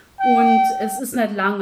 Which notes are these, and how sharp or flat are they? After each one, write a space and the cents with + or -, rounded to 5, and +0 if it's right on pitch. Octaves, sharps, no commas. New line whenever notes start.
G5 -30